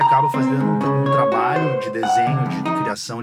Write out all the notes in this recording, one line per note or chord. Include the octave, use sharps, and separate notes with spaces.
A#5
C4
G#2
C#3
C#5
F#4
C5
F#5
D3
F2
D#4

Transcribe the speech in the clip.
acaba fazendo um, tra- um trabalho de desenho, de criação